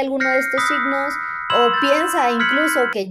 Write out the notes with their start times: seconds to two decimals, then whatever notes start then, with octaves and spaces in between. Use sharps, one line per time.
0.20 F6 G6 A#6 C7 C#7
0.57 B5 D#6 E6 F#6 B6
1.50 B5 C6 E6 G#6 E7 F#7
1.74 G6 A6
2.40 F6 F#6 G#6 B6 C#7 F#7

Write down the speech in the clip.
alguno de estos signos, o piensa incluso que